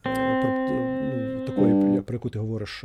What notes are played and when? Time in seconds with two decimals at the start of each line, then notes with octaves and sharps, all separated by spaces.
0.06 C4
1.57 G2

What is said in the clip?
Е, про, ну, Такої, як про яку ти говориш?